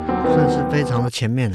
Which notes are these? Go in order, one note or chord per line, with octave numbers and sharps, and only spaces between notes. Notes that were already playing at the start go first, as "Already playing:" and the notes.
Already playing: D#2
F#3 C4
D#3 B3